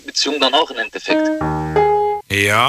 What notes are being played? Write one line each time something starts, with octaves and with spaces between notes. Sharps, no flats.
D#4
D#2
G#4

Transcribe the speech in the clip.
Beziehung dann auch im Endeffekt. Ja,